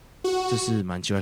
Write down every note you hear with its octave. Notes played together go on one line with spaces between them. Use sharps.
F#4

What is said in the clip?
这是蛮奇怪。